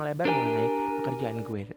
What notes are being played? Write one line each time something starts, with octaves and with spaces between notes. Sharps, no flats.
D4 G4 A#4 G#5